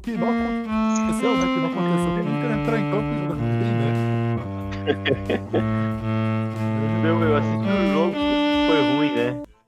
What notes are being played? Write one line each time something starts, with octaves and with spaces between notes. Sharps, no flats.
A#3
A3
C4
F3
D3
A#2
G2
A2
A2
A2
G3
D4